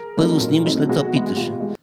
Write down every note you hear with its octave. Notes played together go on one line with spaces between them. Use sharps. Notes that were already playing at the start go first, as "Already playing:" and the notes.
Already playing: G#4 A#4
F#3 A3 C4 D#4
A#2
F#3 A3 C4 D#4
B2 F#4 G#4
G#3 B3
G#4
B2 F4 G4
G#3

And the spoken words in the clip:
първо снимаш, след това питаш.